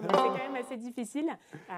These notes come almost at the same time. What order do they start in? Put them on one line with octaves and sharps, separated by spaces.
G3 D4 C4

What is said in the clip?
Donc c'est quand même assez difficile